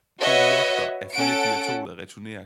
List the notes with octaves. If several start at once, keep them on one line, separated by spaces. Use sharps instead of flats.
F#4 B4 C#5 D#5 E5 F#5
C#4 A4 F#5 D7